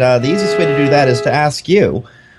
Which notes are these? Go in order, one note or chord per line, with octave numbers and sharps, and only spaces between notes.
G#4 E5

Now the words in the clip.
uh, the easiest way to do that is to ask you